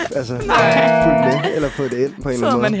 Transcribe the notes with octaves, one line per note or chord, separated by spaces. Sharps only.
E3 A#3